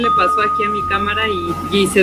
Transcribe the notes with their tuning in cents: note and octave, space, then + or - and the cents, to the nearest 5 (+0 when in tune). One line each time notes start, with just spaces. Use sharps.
D#6 -5
D#6 +15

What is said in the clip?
le pasó aquí a mi cámara y, se